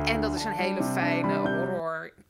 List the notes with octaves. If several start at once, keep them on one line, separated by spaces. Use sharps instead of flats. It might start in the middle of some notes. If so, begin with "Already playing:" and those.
Already playing: D2
D3
D4 A5
G3
C3
D4
G3 B5
C3 G6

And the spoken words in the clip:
En dat is een hele fijne horror